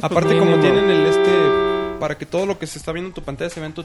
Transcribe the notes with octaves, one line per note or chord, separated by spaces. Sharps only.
F#3 E4 G4